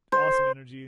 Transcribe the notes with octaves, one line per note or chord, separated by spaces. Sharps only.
C5